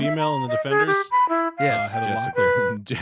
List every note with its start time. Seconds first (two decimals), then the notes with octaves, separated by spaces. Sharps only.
0.01 E5
0.18 A#5
0.48 D#5
0.69 G#4
0.87 G4
1.11 B5
1.29 E4
1.57 F5
1.92 G5
2.35 B4